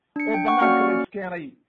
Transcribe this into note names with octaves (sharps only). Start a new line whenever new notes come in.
D4 C#7
G5
F#5 C#6
A#3 C#4 F#4 D5 F6 C#7